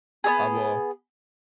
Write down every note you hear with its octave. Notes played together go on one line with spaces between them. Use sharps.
B3 D#4 G#4